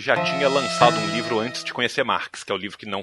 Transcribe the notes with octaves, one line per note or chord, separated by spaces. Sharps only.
F3 D#5 E5
E3